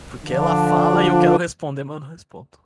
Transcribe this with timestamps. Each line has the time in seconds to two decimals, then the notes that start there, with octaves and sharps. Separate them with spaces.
0.23 D3 F3 D4